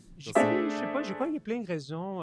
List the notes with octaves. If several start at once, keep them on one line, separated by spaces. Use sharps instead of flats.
A3 D4 G#4 C5 D5 E5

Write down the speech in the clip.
j'ai Ça, c'est- quitté, je sais pas, je crois qu'il y a plein de raisons.